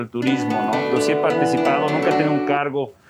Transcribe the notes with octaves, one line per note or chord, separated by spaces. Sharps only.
D4
B2 B3
B3
A3 D4
D3 B3
E3 B3
D4
F#3 B3
A3 D4
A4
D4 F#4